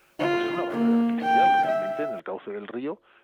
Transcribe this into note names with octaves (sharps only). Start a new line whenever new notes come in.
F4
A#3
G5
E5